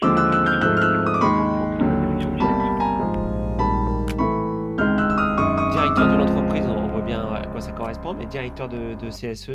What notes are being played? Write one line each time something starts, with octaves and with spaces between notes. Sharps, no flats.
D#2 D3 F3 G#3 D6 E6
E6 F#6
E6 F#6
F6 G6
G#2 F3 A3 E6 F#6
F6
E6 F#6
D#6
D6
D#2 D#3 G#3 B5 C#6
D#2 D3 F#3
C2 B2 G3 A#3 A5 B5
A5 B5
G#5 A#5
G#2 F3 G#3
G#2 D#3 G3 A#3 A5 B5
A2 E3 A3 B5 C#6
C#2 C3 D#3 G#3 F6 G6
E6 F#6
E6
D#6 F6
F#2 D#3 G#3 C#6 D#6
C#6 D#6
D6 E6
C#2 C3 F3 G#3 D#6 F6